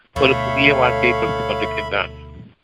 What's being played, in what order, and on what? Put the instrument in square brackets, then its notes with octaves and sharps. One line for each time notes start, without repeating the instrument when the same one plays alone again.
[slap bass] D2 B2 [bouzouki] A3 [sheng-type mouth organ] C#5 F5 [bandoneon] E5 B5